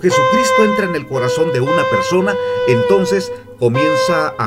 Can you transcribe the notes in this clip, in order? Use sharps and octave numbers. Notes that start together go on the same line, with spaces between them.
C5
B4
C5
B4
C5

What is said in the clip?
Jesucristo entra en el corazón de una persona, entonces comienza a